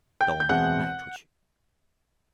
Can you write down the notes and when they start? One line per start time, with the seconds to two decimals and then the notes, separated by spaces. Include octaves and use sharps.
0.21 G5 G6
0.40 G6
0.49 E2 B2 G#3 C4 E4 F#5 F#6